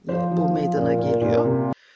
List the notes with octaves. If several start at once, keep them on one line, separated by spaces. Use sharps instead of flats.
F3 C5
F3
F3
A#2
A#2
A#2
C3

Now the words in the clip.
bu meydana geliyor.